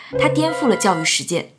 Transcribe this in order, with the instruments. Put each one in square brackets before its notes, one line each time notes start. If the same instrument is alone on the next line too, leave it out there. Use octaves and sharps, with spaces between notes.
[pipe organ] C#3 [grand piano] B4 C5
[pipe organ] F5 B5